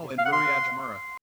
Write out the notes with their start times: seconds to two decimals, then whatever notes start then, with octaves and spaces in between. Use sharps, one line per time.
0.18 F5
0.25 F#5
0.33 C6